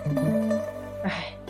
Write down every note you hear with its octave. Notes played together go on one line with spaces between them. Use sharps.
D3
C#4
C4
D#3
A3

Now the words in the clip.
唉，